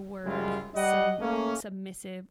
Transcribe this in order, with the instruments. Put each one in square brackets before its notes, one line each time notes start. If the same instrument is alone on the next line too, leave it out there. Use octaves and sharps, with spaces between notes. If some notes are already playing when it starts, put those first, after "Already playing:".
[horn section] F#2 C#3 G3 G#3 E4 F4
G3 D#5 F#5
A3 A#3 C#4